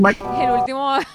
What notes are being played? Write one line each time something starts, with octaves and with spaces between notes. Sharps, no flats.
B2 G3 B3